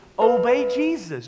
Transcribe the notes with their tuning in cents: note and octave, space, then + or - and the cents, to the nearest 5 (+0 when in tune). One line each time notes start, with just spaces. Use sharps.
B4 +0 E5 -45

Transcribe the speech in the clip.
obey Jesus.